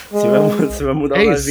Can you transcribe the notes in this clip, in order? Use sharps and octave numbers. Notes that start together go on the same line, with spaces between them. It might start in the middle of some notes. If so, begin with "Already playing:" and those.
G#3